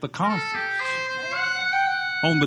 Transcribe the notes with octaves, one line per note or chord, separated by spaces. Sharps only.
A#4
A4
G4
C5
C5
F#5
F#5
G5
F#5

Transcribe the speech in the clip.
the conference on the